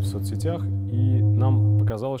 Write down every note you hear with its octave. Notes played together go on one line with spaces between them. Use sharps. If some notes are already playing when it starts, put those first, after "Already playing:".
Already playing: G2
G#2
G2
G#2
G#2